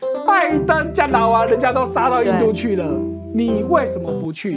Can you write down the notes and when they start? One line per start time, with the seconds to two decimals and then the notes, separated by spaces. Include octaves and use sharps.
0.02 C4
0.14 D4
0.26 E4
0.38 F4
0.50 D2 C3 E3 G3 G4
0.80 E5
1.10 D2 C3 E3 G3 F5
1.24 E5
1.39 C5
1.54 B4
1.69 F2 E3 A3 B4
1.84 G4
1.98 F4
2.14 E4
2.28 F2 E3 A3 D4
2.88 F2 E3 G3 E4
3.47 F2 E3 G3 C4
4.07 C3 G3 B3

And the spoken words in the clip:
拜登加老啊，人家都杀到印度去了。你为什么不去？